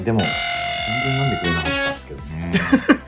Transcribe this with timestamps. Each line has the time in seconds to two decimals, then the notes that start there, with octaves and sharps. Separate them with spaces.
0.20 F5 F#5
1.44 F#4
1.66 C#4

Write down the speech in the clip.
でも全然読んでくれなかったですけどね。